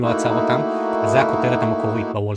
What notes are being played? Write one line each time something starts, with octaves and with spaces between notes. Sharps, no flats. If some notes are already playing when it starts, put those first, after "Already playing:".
A3 A#3 D#4 E4 F#4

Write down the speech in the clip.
לא עצר אותם, אז זה הכותרת המקורית בוול